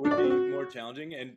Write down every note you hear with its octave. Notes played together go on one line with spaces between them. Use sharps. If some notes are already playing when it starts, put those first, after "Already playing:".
D4
D5
F#4
C4
F#4